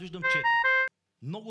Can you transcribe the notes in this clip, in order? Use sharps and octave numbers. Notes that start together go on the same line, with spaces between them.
C5
A#5
C5